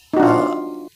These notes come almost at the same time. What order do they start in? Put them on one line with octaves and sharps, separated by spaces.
D#4 F#4 D4 F4